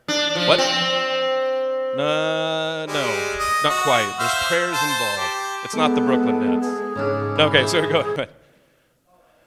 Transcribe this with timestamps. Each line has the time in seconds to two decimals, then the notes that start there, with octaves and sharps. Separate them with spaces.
0.08 D4
0.35 F3
0.58 C4
2.87 G3 G#3
3.39 D#5
3.70 F#4
4.19 C5 E5 F5
4.73 C5 A5
5.17 G4
5.73 G#3 B3 A4
6.60 G#4
6.95 G#2 C#3 C#4 D4
7.36 E3
7.57 G#4 C5 E5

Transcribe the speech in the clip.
What? No, no, not quite. There's prayers involved. It's not the Brooklyn Nets. No, okay, so go ahead.